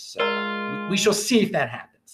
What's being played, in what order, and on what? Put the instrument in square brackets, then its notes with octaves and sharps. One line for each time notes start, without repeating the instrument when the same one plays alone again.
[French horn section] G#3 [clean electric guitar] F4 [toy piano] A#4 D5 A#5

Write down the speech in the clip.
So uh, we, shall see if that happens.